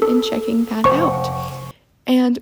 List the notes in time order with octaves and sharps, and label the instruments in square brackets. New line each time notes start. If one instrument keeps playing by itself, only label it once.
[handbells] A4
[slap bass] F1 [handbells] C5 C#6